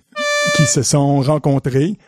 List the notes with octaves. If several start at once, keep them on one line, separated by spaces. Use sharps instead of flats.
D5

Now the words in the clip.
qui se sont rencontrés.